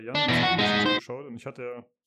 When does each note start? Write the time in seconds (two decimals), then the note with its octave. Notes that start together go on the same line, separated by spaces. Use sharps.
0.15 D4
0.28 B2 E3
0.43 F#4
0.59 G#3 D#4
0.86 C5